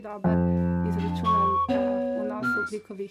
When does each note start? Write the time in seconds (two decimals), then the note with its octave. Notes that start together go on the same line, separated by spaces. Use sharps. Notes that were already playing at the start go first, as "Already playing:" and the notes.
0.24 F2
0.99 D4
1.25 C#6
1.69 B3 C#5
2.43 F6